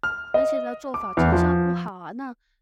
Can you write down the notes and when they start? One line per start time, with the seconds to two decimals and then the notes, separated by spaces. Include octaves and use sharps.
0.03 F6
0.34 D#5
0.94 D6
1.17 E2
1.32 F3